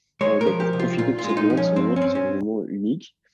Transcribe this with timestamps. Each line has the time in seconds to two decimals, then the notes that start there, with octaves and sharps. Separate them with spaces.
0.21 G#3 C#5
0.41 A#4
0.46 F3
0.60 G4
0.73 C2
0.79 F4
0.98 A#2 F4
1.19 F4
1.24 G#3
1.29 F4
1.37 D#4
1.50 F3
1.57 C#4
1.76 G2 C4
1.96 C#4
2.02 C4
2.15 C#4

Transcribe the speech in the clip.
bah, pour profiter tout simplement de ces moments qui sont des moments uniques